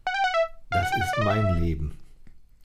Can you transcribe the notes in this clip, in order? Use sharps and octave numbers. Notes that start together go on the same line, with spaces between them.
F#5
G5
F#5
E5
F5
F#5
G5
F#5
D5
D#5
E5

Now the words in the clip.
das ist mein Leben.